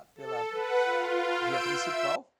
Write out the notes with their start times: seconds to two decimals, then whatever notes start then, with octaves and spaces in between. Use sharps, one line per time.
0.16 A4
0.50 B4 F#5
0.84 F4
1.38 C6 E6 G6 D7
1.81 E5 E6